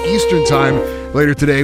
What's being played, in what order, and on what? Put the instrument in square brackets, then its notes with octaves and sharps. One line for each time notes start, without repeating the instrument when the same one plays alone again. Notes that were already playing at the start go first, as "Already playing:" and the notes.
Already playing: [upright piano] C4 [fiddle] A#4
[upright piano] G4
F4
D#4
D4
C4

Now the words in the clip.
Eastern Time later today.